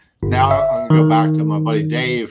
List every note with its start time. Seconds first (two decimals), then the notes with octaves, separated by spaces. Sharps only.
0.23 G1
0.51 E5
0.90 D#3